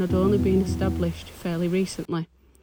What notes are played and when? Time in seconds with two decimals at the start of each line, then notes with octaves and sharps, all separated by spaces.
0.09 E2
0.23 B2
0.38 E2
0.53 F#3
0.67 E2
0.82 E2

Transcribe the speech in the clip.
had only been established fairly recently.